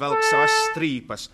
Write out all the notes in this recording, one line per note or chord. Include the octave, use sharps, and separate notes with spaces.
A4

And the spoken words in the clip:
velk savas strīpas,